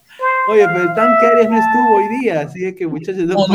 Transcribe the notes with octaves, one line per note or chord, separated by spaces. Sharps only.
C5
F5
E5
A5